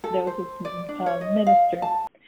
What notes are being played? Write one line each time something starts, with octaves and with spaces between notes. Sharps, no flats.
A4
C5
D5
D4
C#5
D#5
F5
A5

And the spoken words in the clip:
There was this uh, minister,